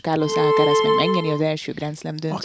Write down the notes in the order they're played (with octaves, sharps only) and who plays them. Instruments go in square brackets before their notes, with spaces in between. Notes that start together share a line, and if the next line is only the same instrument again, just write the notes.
[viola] A4 C6